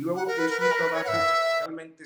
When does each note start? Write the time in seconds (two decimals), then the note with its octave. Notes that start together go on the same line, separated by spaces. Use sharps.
0.16 F#5
0.27 A#4
0.38 B4
0.50 A#4
0.60 B4
0.71 A#4
0.82 B4
0.94 C#5
1.04 F#5
1.08 E5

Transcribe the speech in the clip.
luego es un trabajo que finalmente